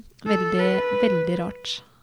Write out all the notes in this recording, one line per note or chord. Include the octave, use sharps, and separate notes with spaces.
A4
B4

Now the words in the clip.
veldig, veldig rart.